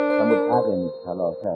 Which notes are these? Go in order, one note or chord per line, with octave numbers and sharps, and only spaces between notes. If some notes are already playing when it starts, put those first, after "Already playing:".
Already playing: D4 A#4 C5
C5
A#4
C5